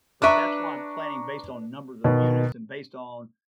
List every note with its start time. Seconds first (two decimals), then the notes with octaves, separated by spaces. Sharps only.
0.22 D4 B4 E5 A#5 C#6 D6
2.04 B2 D#3 B3